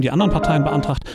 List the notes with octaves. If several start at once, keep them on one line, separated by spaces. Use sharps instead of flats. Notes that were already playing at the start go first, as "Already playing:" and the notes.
G#3 D#5
C#3
F5
G#3
G#3 F5